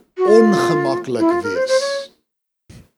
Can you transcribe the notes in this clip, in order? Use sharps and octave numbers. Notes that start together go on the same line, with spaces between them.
F#4
F4
E4
F4
A#4
C5
C5
C#5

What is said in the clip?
ongemaklik wees.